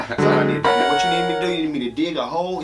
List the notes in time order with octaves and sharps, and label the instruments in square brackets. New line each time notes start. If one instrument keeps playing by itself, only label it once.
[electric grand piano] D3 [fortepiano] F#3 G#3
[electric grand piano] A#4 C#5 [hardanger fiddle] F#5 [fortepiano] B5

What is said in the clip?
That's all I need. What you need me to do? You need me to dig a hole?